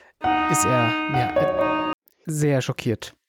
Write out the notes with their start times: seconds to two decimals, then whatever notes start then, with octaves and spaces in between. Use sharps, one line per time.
0.24 D#4 F#5
1.14 F#5
1.36 C#5
1.59 D#4 C#5